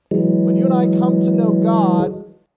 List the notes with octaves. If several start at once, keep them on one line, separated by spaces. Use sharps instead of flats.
E3 F#3 G#3